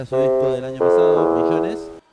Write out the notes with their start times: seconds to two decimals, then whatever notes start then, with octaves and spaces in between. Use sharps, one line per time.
0.12 C3
0.80 F2
1.16 E2